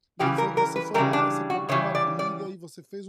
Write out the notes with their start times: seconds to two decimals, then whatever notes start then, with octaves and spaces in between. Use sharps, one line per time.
0.19 C#3 E3 G3 G4
0.38 A#4
0.57 A#4
0.76 B4
0.94 C#3 E3 G3 A#4
1.13 D4
1.50 F#4
1.69 C#3 E3 G3 C#5
1.95 D5
2.19 D5